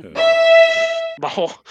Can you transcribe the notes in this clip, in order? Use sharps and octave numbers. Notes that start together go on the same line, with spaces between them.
E5